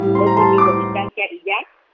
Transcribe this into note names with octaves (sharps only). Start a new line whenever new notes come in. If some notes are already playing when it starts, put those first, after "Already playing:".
Already playing: A2 G3 F5
C4 C6
A#5
G3 A5 C6
C4 D6